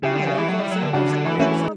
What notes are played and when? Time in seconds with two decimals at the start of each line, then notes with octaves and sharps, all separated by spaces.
0.03 C#3 E4 G4
0.15 D3
0.26 C#3
0.38 E3
0.49 F#3
0.60 G3
0.71 F#3
0.82 D3
0.93 C#3 D4 F#4
1.09 D3
1.24 E3
1.39 E3 A3 C#4